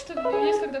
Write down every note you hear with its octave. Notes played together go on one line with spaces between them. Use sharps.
E5
B4
G#4